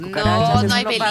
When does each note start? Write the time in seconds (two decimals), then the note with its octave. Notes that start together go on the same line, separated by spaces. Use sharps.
0.25 G#2
0.40 D#3
0.54 G#2
0.69 G3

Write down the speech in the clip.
cucarachas, No, eso no hay pasa.